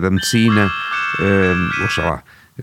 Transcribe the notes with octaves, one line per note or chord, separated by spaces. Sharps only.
G6 A6 F#7 G7
C#6 D6 E6 F6 G#6 C7
D6 F#6 G6 C#7 E7
G#6 D7 E7
F6 G6 B6 C#7 D#7